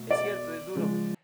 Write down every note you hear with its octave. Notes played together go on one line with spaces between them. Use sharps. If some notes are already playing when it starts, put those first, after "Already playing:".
Already playing: B2 A3
D5
C#3 F3 G#3